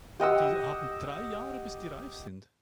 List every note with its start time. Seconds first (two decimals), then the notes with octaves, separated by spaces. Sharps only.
0.20 G4 D#5 F#5 E6